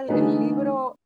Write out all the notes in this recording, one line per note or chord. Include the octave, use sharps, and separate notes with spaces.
D3 E3 A3 B3 C#4 D#4